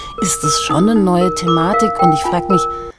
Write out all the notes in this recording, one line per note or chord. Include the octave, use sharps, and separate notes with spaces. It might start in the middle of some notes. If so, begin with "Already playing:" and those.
Already playing: D6
A#4
A#4
D#4 D#6
D#4
A#4
A#4 D6
A#4 F5
A#4 G5
F4 G#5
A#4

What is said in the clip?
Ist das schon eine neue Thematik? Und ich frage mich,